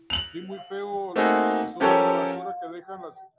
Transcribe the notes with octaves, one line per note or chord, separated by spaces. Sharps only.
F7 F#7
A3 A#3 C4 D#4 F#4 G#4
F3 C#4 G4 A4 A#4 C#5